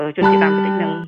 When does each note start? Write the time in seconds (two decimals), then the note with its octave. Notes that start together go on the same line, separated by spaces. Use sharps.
0.21 G3 A5 B5 F#6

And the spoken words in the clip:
ជនជាតិដើមភាគតិចនឹង